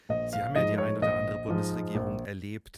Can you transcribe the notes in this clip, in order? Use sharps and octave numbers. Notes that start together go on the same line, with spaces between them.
A#1 D#5
F5
G#2 F3 G#3 D#5
C#5
A#1 D#5
G#2 F3 G#3
A#1